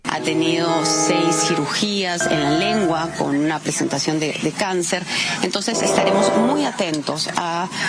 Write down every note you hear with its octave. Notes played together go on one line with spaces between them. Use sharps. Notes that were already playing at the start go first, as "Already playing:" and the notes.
B2 D#3
E3 G#4 A4
D2 F4 E5 G6
A1 E2 G2 A#2 G3 E4